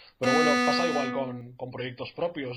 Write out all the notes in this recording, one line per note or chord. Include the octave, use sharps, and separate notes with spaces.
B3